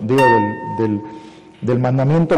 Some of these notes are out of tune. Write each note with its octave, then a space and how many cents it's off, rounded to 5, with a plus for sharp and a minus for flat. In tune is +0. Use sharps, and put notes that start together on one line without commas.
A#5 -35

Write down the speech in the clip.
digo, del, del, mandamiento